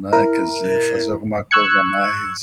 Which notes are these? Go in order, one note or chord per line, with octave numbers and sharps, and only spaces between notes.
E4 A#4
C#6 E6 F#6 G#6 C#7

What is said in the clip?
né? Quer dizer, é. fazer alguma coisa mais...